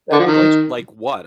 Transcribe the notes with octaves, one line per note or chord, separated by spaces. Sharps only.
D3
F3
D#3